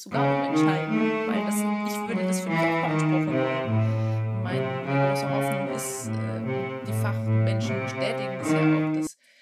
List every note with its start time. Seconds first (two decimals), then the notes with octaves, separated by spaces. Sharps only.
0.12 C#3
0.51 D#3
0.91 A3
1.30 G#3
2.10 F#3
2.49 E3
2.89 D#3
3.28 C3
3.68 A2
4.47 C3
4.86 C#3
5.27 C#3
5.65 C3
6.05 A2
6.45 C3
6.85 A2
7.25 A2
7.64 C3
8.43 D#3